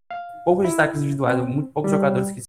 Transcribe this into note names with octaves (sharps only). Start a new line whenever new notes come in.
F5
E4
C4
G3